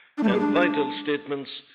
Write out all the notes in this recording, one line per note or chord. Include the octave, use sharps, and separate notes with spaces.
D4
A3
G3
G#4
D4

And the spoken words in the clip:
and vital statements